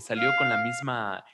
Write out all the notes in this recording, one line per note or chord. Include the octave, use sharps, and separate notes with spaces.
F5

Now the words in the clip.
salió con la misma